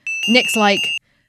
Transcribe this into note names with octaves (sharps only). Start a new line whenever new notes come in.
E7
F7
E7
F7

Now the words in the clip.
Nick's like,